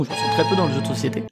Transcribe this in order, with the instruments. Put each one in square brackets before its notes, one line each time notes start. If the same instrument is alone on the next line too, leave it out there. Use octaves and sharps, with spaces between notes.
[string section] A2 F3 A3 G#5 A#5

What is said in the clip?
que je ressens très peu dans le jeu de société.